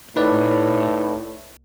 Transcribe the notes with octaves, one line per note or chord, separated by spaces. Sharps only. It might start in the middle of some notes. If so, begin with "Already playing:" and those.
A2 D#4 B4 D5